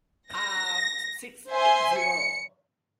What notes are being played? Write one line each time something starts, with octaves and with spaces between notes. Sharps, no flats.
A#6
C5 E5 G#5 C6
C#7